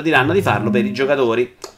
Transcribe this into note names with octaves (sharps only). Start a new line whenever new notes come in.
C3
G#2
G#2
B2
G#3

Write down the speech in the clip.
Diranno di farlo per i giocatori.